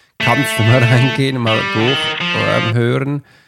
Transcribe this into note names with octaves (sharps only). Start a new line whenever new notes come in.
A3
A3
G3
D3
D#3
F3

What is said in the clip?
Kannst du mal reingehen, mal durchhören,